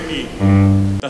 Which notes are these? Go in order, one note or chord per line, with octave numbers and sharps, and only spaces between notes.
G2